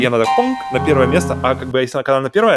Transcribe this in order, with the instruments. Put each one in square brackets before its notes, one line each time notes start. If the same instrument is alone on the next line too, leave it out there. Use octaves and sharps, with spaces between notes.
[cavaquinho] G5 A#5 C6
[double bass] F2 C#3